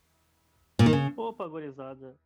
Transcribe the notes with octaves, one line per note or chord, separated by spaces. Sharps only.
A#2
D#3
C#3